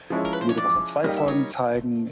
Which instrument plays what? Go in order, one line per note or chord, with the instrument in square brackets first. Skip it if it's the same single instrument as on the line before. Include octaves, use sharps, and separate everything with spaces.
[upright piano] F3 G#3 C#4 E4
[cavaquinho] A#4
B4
C5
C#5
D5
[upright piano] G3 A#3 D#4 G4 [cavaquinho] D#5
[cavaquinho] E5
C#5 D#5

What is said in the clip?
jede Woche zwei Folgen zeigen.